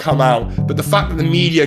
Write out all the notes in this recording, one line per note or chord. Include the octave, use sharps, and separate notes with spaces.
D3
F#1
G#2 D3 F#3
D3
B1
C#3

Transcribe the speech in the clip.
come out. But the fact that the media